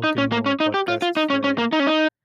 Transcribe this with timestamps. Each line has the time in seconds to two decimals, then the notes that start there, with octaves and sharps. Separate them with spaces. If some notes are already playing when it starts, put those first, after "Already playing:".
0.04 D#4
0.18 C#4
0.32 A#3
0.46 C#4
0.60 D#4
0.74 G4
0.88 F4
1.02 F4
1.17 D#4
1.30 C#4
1.44 C#4
1.58 A#3
1.72 D#4
1.80 C#4
1.87 D#4